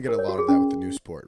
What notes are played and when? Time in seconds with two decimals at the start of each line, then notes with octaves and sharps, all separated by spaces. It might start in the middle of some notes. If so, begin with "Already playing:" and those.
0.09 A#4
0.19 C#5
0.29 F#4
0.38 G#4
0.48 C#4